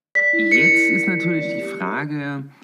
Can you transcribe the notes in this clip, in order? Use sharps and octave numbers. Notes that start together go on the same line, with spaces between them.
D5 B6
E4
A#4 C#7
E4
E4
E4
D5
D5
G4
A#4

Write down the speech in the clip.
Jetzt ist natürlich die Frage